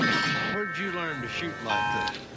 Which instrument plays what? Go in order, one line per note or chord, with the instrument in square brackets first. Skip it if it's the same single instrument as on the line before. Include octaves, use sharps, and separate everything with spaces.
[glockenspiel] E6 G6 A6 A#6 C#7
G#5 A#5 C6 G6 D#7 G7